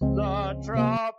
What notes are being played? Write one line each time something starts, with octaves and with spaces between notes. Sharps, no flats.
C#2 C#3 F3 G#3 C4
C3 F3 A#3